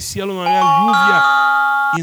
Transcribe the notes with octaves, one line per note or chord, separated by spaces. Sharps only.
G#5
C#6
D#6
F6
D#6